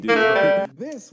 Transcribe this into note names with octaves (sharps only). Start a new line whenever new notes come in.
A#3
A3
G3